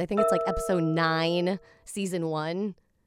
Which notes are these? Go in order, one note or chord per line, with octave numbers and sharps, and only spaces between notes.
A#4 E5 E6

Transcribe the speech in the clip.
I think it's like episode nine, season one.